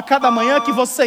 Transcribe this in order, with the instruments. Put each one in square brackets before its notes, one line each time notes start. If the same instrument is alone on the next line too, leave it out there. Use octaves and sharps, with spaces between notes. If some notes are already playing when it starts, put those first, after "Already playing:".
[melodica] A#3 D6